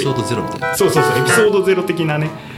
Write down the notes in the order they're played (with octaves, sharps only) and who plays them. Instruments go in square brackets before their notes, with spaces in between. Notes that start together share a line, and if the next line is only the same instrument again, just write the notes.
[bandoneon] G#2 E4
B4 E5 G5
A#3 C#5 E5
[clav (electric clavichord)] F#4 A4 [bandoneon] F#6
[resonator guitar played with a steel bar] F3 A#4 D5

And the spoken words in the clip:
エピソードゼロみたいな。そうそうそうエピソードゼロ的なね。